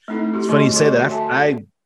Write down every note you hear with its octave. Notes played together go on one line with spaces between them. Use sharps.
A3 C4 D#4 E4 A4
A3 F#4 G4
D3 G3 A3 G4 D#5 C6
F#4 G4 A4 C#5 D#5
F#4 A4 E5 G#5 A5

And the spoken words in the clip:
It's funny you say that. I I,